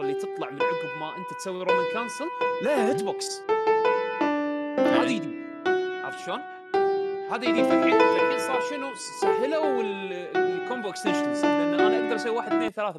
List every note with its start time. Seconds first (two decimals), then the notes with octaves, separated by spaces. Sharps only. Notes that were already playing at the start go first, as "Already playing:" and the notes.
Already playing: G4
0.60 B4
1.69 B4
2.41 B4
2.77 G4
3.49 A4
3.67 A4
3.85 B4
4.21 D4
4.78 C4
4.85 D4
4.94 E4
5.66 F#4
6.74 G4
7.46 E4
7.58 C4
7.70 E4
7.82 E4
7.92 A4
8.00 B4
8.19 B4
8.54 B4
9.22 G4
9.26 A4
9.63 G4
10.35 F#4
11.06 D4
11.43 D4
11.79 F#4
12.51 E4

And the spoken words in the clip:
اللي تطلع من عقب ما أنت تسوي Roman cancel لها hit box. هذا إيه. جديد عرفت شلون؟ هذا جديد فالحين فالحين صار شنو؟ سهلوا ال- ال combo extensions لأن أنا أقدر أسوي واحد اثنين ثلاثة.